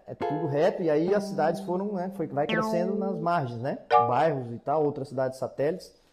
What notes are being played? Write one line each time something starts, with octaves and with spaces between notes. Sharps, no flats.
F4 G#4 A4 B4
G3
A3
A#4 D5 F#5 G#5 D6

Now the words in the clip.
É tudo reto e aí as cidades foram, né? Foi, vai crescendo nas margens, né? Bairros e tal, outras cidades satélites